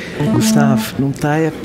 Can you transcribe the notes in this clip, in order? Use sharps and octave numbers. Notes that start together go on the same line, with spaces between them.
D3
A3
D#4
A3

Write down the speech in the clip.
Gustavo, não está é,